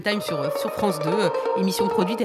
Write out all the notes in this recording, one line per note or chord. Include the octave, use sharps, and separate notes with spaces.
D#5
D5
C#5
C#5
D#5
C#5
D5
D5
A4
A#4
C5
C5
A#4
A#4
A4
D#5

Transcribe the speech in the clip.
time sur, sur France 2, euh, émission produite et